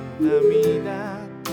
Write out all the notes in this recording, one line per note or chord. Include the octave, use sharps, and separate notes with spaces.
D#4
A4
G#4
A4